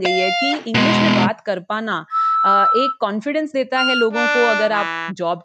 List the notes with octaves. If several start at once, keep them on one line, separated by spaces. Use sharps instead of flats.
F5
B2 G#3
E6
F6
D4
E3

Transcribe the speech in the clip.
गई है कि इंग्लिश में बात कर पाना एक कॉन्फिडेंस देता है लोगों को अगर आप जॉब